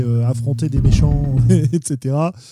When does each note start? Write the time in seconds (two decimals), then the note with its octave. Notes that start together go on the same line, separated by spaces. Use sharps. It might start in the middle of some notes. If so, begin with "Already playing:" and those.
Already playing: A#2
0.77 F#2
0.85 G#2
0.92 F#3
0.99 D#3
1.11 C#3
1.24 C#3
1.37 A#2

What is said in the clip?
euh, affronter des méchants, etc.,